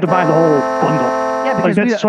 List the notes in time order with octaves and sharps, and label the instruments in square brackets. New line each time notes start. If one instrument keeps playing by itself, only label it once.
[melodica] A3 C4